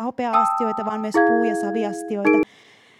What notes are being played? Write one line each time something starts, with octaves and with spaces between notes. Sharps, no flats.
G5 A5 D#6 E6
E4 G#4 F5 G#6
D#4 G#4 A#4 D7